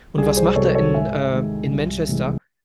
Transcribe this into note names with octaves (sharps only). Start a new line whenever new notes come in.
C2 G#4
G#4 C5
C3 F#3 A4 C#5
A4 C#5
G#2 E5 G#5
D#3 G#3
C2
C3 E3 G#3